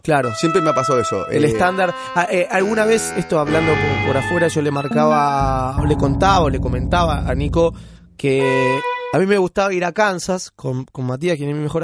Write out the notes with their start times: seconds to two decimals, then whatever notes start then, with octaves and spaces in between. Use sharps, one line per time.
0.24 E5
1.54 C4
2.59 E2
3.46 G1 E2 A2 G#4 D5
4.05 A5
4.76 E6
4.91 A#3
5.11 G5
5.40 G#1
5.77 E1 A#1 G#2 C#4
8.40 B4